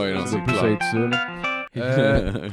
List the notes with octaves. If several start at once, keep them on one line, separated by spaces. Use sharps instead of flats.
B3
F3
F3 E5
F3
F3 G5
B3
B3 F5
F3
C4 D5